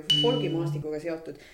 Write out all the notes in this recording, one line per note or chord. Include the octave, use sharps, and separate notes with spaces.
D3 F#7